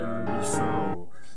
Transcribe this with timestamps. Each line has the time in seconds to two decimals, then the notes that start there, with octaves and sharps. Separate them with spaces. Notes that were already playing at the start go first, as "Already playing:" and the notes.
Already playing: A#2 E4
0.27 G2 G#4
0.53 D#3 A#4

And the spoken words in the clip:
a mis fin au,